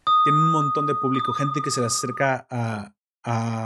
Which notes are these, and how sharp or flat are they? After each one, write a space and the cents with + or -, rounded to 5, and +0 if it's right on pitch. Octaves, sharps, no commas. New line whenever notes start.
D#6 -5
D#6 -40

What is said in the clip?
Tienen un montón de público, gente que se les acerca a,